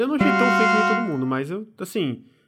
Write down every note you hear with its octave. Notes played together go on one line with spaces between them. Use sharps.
G3 F#4 F5 C6